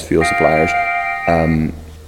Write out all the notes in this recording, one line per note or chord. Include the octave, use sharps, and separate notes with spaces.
F5 G5 D#6 A#6 C7